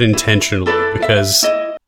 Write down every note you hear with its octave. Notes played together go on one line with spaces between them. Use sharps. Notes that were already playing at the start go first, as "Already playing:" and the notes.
E4
E4 A4 B4 D5
E5
E4 D#5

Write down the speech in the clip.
intentionally because